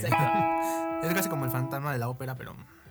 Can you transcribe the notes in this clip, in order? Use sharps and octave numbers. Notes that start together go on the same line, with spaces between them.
E4 G#5 B5